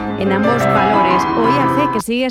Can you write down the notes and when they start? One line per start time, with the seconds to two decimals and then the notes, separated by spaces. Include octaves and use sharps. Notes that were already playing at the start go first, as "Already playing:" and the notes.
Already playing: G#2 G#3 A5
0.10 G#2
0.26 C4
0.43 C3 D5
0.60 C2 E5
0.77 C2 G#5
0.93 E3 B5
1.10 E2 C6
1.27 E3
1.44 C3 B5
1.61 E3
1.78 B5